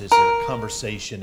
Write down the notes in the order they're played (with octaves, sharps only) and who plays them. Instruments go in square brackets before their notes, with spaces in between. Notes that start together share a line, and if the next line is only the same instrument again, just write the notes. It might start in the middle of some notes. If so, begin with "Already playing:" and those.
[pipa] A#4